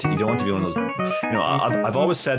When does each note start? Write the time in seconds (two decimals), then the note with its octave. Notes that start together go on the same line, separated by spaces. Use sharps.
0.04 D#3 F#4
0.17 G#4
0.28 G#3 G#4
0.32 B3
0.40 C#5
0.53 E3
0.76 A#3 C#4 B4
0.89 C#5
0.99 F#3 D#5
1.11 D#5
1.23 B3 D#4 G#5
1.35 A#5
1.46 C#3
1.70 G#3 D#4
1.94 F#3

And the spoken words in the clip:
to you don't want to be one of those. You know, I've I've always said